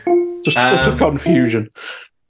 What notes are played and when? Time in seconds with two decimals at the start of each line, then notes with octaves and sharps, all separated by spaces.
0.07 F4
0.45 E7
0.81 D2
1.26 E4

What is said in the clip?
Just utter um, confusion.